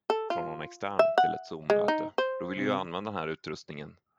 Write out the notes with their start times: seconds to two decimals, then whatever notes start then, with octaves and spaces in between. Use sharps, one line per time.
0.10 A4
0.30 F4
0.99 E5
1.18 F#5
1.70 G#3
1.88 D#4
2.18 C5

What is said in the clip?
från någon extern till ett Zoom-möte. Då vill du ju mm. använda den här utrustningen